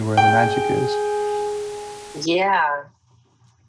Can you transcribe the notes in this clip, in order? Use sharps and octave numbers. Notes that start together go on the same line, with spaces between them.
G#4 G5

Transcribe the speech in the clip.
where the magic is. Yeah.